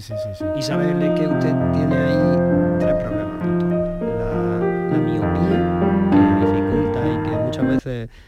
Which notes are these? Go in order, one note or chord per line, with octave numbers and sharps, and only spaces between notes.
D#5
D#4
F3
D#4
C3
F2
C5
F3
G2
D#5
D#4
F3
D#5
A#3
F3
G4
D#3
F2
F4
G3
G2
A#4
A#3
D#3
D#5
C4